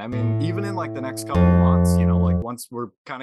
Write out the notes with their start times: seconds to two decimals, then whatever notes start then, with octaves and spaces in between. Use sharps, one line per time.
0.12 A2
1.35 F2